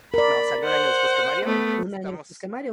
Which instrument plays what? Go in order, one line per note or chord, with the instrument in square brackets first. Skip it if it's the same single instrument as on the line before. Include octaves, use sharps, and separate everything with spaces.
[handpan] A#4 D5 [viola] B5
[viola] C5 F#5
A3 B3